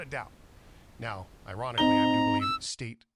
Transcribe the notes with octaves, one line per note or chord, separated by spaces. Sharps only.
C4 D#4 A#5 G7
E6